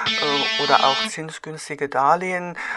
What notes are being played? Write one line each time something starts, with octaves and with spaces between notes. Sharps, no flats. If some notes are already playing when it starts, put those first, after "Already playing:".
A3